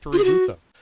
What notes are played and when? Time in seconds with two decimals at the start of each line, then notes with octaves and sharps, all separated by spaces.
0.12 F4
0.18 G#4
0.24 F#4